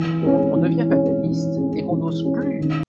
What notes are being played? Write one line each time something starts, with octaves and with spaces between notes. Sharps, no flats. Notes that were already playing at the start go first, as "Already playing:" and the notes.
Already playing: E3
G#3 C#4
E3
G#3 C#4
E3
G#3 C#4
E3
G#3 C#4
D#3